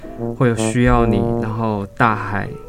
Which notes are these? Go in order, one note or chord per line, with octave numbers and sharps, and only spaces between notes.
A#2
A2
A#2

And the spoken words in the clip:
会有需要你，然后大海，